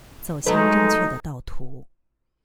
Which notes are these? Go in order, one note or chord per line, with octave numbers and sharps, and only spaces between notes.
F#3 G#3 A3 D#4 B4